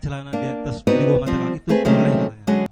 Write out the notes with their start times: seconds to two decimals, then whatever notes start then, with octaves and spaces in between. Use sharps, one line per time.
0.33 A#3 D4
0.87 B3 C4 D4 D#4 F#4 B4
1.26 F3 G3 C4
1.69 A3 C4 G#4 B4
1.85 C3 D#3 F#3 G#3 A3 C#4
2.47 D3 F#3 G#3 C#4 F#4 G#4